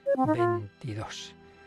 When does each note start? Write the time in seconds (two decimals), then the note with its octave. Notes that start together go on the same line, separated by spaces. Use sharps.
0.06 C#5
0.16 C4
0.27 D#4
0.37 F4